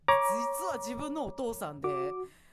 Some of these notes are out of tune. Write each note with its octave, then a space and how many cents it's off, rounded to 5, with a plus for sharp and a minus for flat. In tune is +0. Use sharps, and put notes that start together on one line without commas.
C#5 -5 A#5 +25 D6 +0
F#4 -5 D6 +0